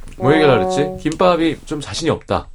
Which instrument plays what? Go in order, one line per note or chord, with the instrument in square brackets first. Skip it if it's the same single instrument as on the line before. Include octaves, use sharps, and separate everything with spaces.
[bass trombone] F#3